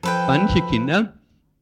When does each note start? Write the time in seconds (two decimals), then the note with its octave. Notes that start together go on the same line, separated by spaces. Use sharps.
0.03 F3 A4 B4 G5